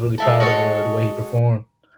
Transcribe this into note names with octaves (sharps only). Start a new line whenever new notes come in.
G#3 E4 A4
G#3 F#4 A4 C#5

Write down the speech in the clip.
really proud of uh, the way he performed.